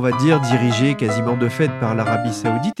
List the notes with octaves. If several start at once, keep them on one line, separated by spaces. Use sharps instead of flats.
C3 B5 D6
C3 G#5 B5
F5
G#3 E5 G#5
G#3 E5
G#3
B3 E5
C3
C3
C3
C3
D4 D5 F5
G#2
D4 F5 A5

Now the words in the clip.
va dire, dirigé quasiment de fait par l'Arabie saoudite,